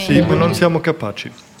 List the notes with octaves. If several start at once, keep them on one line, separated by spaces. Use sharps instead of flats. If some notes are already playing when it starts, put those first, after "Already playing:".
G#3
F3
A2
F#3
A2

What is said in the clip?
Sì, ma non siamo capaci.